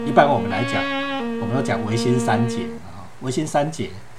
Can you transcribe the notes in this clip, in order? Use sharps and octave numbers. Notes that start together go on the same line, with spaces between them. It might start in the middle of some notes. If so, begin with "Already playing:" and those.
Already playing: A#3
C#4
A#3
A#3